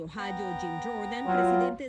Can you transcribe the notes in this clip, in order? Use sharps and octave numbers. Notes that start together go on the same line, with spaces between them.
B3 G5 A#5
F#3 F4